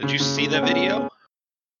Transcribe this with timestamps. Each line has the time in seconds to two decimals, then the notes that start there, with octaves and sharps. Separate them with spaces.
0.03 C#3
0.20 C#3
0.37 A3
0.54 C#4
0.63 B3
0.71 C#4